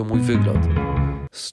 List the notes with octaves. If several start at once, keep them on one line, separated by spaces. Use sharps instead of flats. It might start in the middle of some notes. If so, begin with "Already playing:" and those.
B2 B3
G#2 G#3
E2 E3
E3
C#2 C#3
C#2 C#3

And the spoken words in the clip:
o mój wygląd z